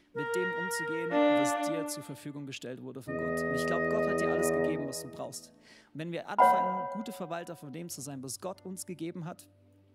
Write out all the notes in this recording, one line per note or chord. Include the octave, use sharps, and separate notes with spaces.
A#4
D4 F5
E2 D#5
C#5 F#5 B5